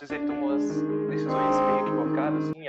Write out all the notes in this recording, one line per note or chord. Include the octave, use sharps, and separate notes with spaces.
D4
D4
G#3
D#3
G#3
D#3
C4 D4 D#4
G#3
G#3
D#3
D#3
D#3